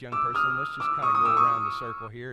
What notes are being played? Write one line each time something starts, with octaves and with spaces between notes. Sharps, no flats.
D6 E6
D#6 F6
D6 E6
C#6 D#6
C#6 D#6
D6 E6
C#6 D#6